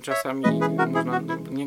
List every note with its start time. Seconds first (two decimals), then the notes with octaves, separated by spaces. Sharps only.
0.10 C#5 E5
0.44 E3 G#3 C#4 B4 D#5
0.61 G#4 B4
0.78 F#4 A#4
0.95 E4 G#4
1.12 F#4
1.29 E4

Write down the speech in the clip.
czasami można. Nie,